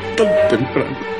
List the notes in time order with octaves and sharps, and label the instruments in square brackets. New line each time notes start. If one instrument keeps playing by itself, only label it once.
[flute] D#5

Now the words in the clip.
tan temprano,